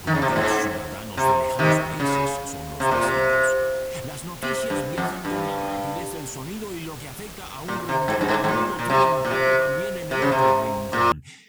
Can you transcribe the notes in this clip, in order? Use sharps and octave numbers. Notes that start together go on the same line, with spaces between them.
D#3
C#3
C3
A#2
G#2
C3
C3 D#3
C#3
C3
A#2
C3
C3
G2
F2
G2
A#2
C3
G#2
G2
G#2
G#2
A#2
A#2
C3
A#2
C3
C3
C#3
C3
A#2